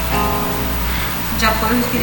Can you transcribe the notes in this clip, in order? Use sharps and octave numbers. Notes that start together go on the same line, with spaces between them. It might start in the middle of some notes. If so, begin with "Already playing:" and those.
Already playing: E5
C3 F3 G#3